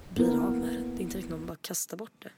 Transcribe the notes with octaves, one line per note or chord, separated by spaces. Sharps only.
A#3 B3 E4 A#4 B4